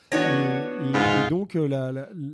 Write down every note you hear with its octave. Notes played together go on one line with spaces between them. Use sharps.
E3 B3 D4 F#4 C#5 A#6
G#2 F4